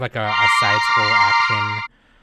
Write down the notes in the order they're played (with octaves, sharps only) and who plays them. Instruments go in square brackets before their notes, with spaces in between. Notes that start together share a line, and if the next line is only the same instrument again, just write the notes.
[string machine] A#5 C6 D6 F6 C7